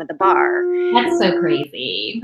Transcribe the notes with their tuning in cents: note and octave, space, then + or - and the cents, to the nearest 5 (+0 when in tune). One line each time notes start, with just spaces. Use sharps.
F4 +35
F4 -25